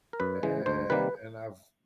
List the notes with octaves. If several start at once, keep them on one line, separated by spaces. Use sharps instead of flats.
A#4
F#2 B4
C#3 E3 G#3
D2 C5
C3 D#3 G3 A#3 B4